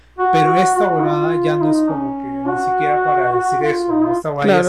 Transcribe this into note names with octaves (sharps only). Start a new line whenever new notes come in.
F#4
F#4
F#4
D#4
F4
D#4
C#4
F#4
F#4
F4
D#4
F4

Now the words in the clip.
Pero esta huevada ya no es como que ni siquiera para decir eso, ¿no? Esta huevada Claro.